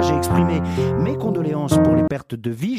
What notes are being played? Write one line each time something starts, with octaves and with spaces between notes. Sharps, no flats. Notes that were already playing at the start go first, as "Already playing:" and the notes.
Already playing: F2 F3 F4
F2
C3
F3
F2 D#3 D#4